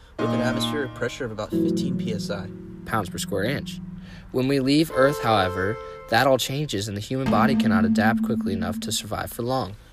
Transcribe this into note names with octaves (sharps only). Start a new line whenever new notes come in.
A#2 D#4
F#2 A2 E3 F#3
A4 C5
A3 A#3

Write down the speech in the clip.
with an atmospheric pressure of about 15 psi. pounds per square inch. When we leave Earth, however, that all changes and the human body cannot adapt quickly enough to survive for long.